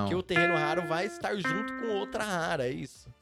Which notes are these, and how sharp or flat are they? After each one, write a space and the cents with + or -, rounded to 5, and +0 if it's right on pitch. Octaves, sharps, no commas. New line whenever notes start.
F4 -25
C4 -5